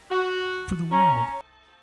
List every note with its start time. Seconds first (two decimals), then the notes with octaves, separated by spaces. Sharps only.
0.11 F#4
0.92 C#4 A#5